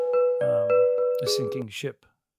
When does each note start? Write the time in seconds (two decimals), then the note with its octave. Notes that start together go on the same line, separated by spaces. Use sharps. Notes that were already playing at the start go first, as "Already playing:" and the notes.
Already playing: B4 G#5
0.13 B4
0.41 D5
0.70 B4
0.98 B4
1.27 G#4